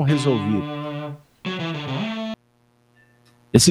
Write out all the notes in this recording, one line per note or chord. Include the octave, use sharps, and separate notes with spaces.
D3
F#3
E3
D3
C3
A3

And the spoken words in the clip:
resolvidas. Esse